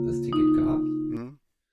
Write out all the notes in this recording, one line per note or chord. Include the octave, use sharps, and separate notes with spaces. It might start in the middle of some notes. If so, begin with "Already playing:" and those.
Already playing: C#3 A#3 F4
D#4